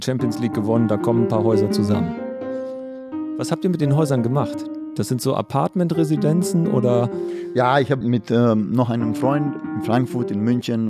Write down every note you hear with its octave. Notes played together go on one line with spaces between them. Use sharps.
D3
D#3
D3
D#3
F3
F3
G3
F3
G3
G#3
A#3
C4
C4
D#4
D4
C4
A#3
D4
D#4
G4
G#3
G3
G#3
G3
F3
D3
D#3
D#3
D#3
F3
F3
G3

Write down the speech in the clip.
Champions League gewonnen, da kommen ein paar Häuser zusammen. Was habt ihr mit den Häusern gemacht? Das sind so Apartment-Residenzen oder Ja, ich habe mit ähm, noch einem Freund in Frankfurt, in München